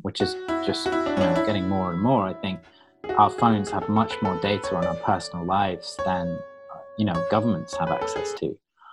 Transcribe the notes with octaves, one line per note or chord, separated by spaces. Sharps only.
F#4
E4
F#4
E4
D4
C#4
D4
E4
G#4
F#4
G#4
G#4
A4
A4
B4
A4
B4
C#5
D5
C#5
C#5
C#5
B4
A4
G#4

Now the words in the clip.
which is just you know getting more and more. I think our phones have much more data on our personal lives than uh, you know governments have access to.